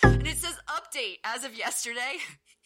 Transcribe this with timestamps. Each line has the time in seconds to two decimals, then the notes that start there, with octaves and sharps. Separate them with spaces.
0.03 G#1 A#2 C4 G4 G#6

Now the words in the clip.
And it says update as of yesterday.